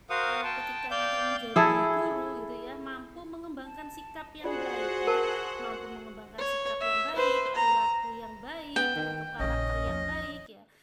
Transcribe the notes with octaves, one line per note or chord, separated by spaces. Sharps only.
F#4 A#4 C5 F5 F#5 D#6
G5 A5
D5 F5 G5 G6
E4 G#4 A4
A5
F4 F#4 G#4 C5 D5 F#5
A#4 A5
C#5
E5
B4 C5
A#5
B3 G5
D#3
A#1 C#3 C#4 D#5
E2 F3